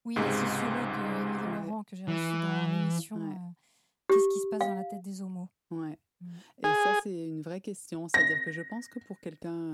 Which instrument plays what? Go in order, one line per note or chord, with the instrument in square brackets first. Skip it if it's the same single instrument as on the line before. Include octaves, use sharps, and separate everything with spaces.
[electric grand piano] C#2 G#2 C3 G#3
[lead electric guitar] E3
[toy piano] G4
F5
[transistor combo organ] G#4
[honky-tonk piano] A#6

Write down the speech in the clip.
Oui, la sociologue euh, Émilie Ouais. Morand que j'ai reçue dans l'émission Ouais. euh, Qu'est-ce qui se passe dans la tête des homos? Ouais. Mm. Et ça, c'est une vraie question. C'est-à-dire que je pense que pour quelqu'un,